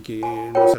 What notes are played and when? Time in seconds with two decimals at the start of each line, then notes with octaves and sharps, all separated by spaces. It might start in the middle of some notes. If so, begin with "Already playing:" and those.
0.23 G#5
0.55 F4 A#4 C#5 G5